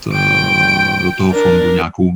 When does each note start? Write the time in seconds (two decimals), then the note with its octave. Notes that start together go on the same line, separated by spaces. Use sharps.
0.13 G5 D7
1.32 D4 A#4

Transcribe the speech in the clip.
uh, do toho fondu nějakou,